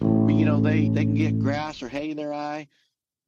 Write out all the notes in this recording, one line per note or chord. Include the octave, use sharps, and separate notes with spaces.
A1 A2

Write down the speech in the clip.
you know, they, they can get grass or hay in their eye.